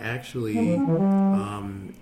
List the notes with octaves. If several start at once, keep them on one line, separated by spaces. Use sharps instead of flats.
A#3
F3
C#4
E3
G3